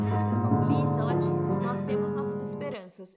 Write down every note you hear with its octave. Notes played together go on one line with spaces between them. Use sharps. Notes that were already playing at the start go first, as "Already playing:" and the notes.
Already playing: G#2
G#2
A#2
D3
D3
F3
G3
G#3